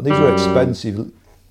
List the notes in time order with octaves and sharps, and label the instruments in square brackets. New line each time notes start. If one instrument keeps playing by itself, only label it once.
[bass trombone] F#2 [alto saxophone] G3